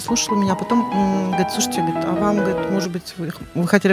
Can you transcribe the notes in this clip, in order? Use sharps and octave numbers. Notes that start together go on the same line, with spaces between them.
D#3 A#5
D#3 B5
G#3 A#5
B3 B5
D#3 G#5
D#3
G#3 G5
B3
E3 G#5
E3 E5
A#3 D#5
C#4 B4
E3 A#4